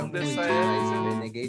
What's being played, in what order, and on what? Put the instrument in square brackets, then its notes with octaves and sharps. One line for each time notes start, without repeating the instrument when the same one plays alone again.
[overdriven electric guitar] D4
[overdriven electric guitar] A2 [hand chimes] F#4 A#5 C#6